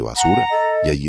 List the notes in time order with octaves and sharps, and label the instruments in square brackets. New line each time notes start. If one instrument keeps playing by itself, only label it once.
[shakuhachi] F#5 [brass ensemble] A#5
[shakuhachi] A4 [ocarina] D#5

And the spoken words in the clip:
basura. Y allí